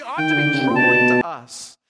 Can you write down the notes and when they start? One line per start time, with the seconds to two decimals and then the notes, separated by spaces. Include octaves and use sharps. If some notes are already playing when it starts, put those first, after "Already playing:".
0.18 D#3 G5
0.33 D3
0.46 D3
0.53 C#3
0.61 C3
0.70 A#2
0.76 B2 A5